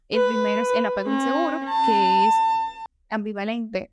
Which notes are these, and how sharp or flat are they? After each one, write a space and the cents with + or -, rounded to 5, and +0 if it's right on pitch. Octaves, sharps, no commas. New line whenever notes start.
B4 +10
C#4 -45
A5 +30